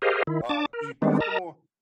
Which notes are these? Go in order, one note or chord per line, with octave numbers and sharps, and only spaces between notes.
G4 G#4 A#4 C5 D#5 F5
D#3 E4
D4 A5 D6
A#4
D#3 G3 G#3 B3 C4 D4
A#4 D#5 A5 A#5